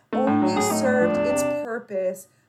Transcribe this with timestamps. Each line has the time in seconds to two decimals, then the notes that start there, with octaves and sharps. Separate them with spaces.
0.13 A3
0.27 A2
0.42 F#3
0.56 A2 G#4
0.71 A3 D#4
0.85 A2 D4
1.01 F3
1.15 E2
1.29 C3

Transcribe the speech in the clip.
only served its purpose